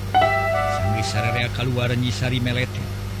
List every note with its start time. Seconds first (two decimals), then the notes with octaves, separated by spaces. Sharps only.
0.15 F#5
0.21 G4 E5
0.53 D5 F#5
0.84 G4
1.15 D5 F#5